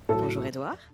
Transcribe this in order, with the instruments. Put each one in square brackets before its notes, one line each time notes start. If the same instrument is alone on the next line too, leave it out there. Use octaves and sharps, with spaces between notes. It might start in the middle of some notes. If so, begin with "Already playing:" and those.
[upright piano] A2 F#3 A4